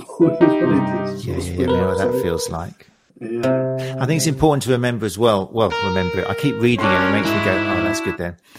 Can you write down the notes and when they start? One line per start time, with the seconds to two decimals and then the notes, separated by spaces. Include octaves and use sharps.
0.21 B4 E5
0.41 D#4 G4
0.64 G2 C3
1.68 A#4 B4
3.43 C3
5.72 A#4
6.79 C#4 D4 F#4 A#4 C6
7.25 G#2 G#3 E4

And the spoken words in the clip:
we wanted. Yeah, yeah, yeah, you know what that feels like. Yeah. I think it's important to remember as well. Well, remember it. I keep reading and it makes me go, oh, that's good then.